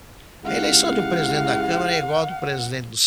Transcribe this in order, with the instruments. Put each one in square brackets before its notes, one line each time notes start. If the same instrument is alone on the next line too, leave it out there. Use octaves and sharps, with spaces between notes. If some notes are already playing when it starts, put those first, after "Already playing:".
[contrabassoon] C#2 [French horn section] E4 G4 G#4 [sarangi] F5 [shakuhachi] F#5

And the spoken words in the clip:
A eleição de um presidente da Câmara é igual ao do presidente do,